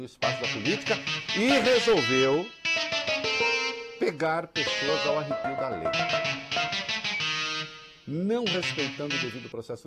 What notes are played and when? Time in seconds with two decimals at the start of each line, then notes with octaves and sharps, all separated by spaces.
0.23 C3 E5
0.44 C#3
0.66 C#3
0.87 C#3
1.08 D#3
1.29 A3
1.50 A3 F5
1.65 A#3
1.74 A3
1.82 A#3
1.97 E4
2.66 E4
2.76 D#4 E5
2.92 D4 E5
3.08 C#4 D#5
3.24 C4 A4
3.40 A#4
4.56 A3
4.67 G#3 C5
4.88 C#5
5.09 D#5
5.31 E5
5.44 F5
5.58 E5
5.72 F5
5.85 E5
5.94 E3
5.99 F5
6.10 D#3
6.13 E5
6.25 C#3
6.52 D3
6.57 D#3 F5
6.73 G3
6.89 A3
7.05 G#3
7.20 D#3
8.47 D3
8.63 C3
8.79 C#3
9.11 E3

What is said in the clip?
o espaço da política e resolveu pegar pessoas ao arrepio da lei. Não respeitando o devido processo